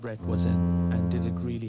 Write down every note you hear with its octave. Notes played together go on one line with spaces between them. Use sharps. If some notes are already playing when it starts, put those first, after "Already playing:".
F2